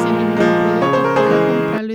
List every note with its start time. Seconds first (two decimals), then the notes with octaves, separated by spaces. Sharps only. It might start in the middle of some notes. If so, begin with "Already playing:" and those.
Already playing: A#2 F3 G#3 A#4
0.37 F3 G#3
0.81 C#3 C#5
0.93 C5
1.04 A#4
1.16 G#4 C5
1.26 E3 G#3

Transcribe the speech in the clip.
si es el mismo producto para comprarlo